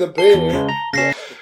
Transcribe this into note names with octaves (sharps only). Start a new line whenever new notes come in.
A5 C7 G7
E2
C#3 G#3
A#5
C#3 C#4 A#6 C7 E7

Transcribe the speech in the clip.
the Bear. Yeah.